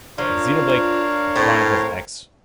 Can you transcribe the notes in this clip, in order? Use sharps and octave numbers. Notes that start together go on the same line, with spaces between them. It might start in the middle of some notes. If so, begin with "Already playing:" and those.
F3 D4 A#4 C#5 F5
A2 C4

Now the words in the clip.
Xenoblade Chronicles X,